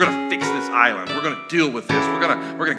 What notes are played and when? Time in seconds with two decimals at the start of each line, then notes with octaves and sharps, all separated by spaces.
0.02 C#4 G#4
0.41 F#4 A#4 B4
1.07 D5 E5
1.89 C#3 E3 E4 F#4 G4 A4